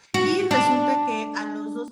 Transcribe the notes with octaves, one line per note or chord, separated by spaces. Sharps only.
F#4
D4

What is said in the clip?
y resulta que a los dos